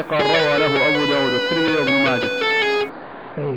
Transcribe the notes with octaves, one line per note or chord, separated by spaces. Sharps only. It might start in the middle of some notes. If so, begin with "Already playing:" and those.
G#4
C#5
B4
A4
C#5
B4
B4
C#5
B4
B4
A4
G#4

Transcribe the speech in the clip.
قال روى له أبو داود والترمذي وابن ماجه. أي